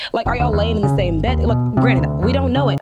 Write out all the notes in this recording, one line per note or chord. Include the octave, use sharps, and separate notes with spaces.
F1
D2
E2
C#3
G#1
D#2
B2
C3
D2
F2
C#3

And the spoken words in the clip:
Like, are y'all laying in the same bed? Look, granted, we don't know it.